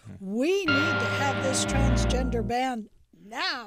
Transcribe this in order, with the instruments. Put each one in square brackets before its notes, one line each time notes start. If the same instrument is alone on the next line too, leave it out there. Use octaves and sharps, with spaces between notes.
[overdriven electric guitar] G#2 G3 [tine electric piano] F6
[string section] A#1